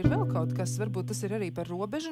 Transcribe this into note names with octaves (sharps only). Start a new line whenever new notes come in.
B2 B3 D4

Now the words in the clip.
ir vēl kaut kas, varbūt tas ir arī par robežu